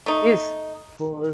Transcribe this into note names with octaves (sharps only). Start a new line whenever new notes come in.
A3 D#4